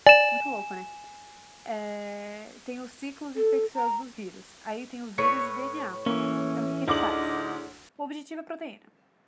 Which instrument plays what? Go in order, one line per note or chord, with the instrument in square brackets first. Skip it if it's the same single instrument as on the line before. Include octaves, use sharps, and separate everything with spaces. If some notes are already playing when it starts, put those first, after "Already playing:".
[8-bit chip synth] D5 [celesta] G#5 E7
[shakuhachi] A4
A#5
[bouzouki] A2 B4 C#5 [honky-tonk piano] C#7
[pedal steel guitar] E3 C#4 [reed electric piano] A#3
[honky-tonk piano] D2 D6 F#7 [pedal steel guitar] D#4 [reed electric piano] E4 G#4 D5